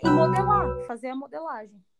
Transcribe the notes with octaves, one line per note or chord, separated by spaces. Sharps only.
C2 F#3 B4 G5 E6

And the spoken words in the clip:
E modelar, fazer a modelagem.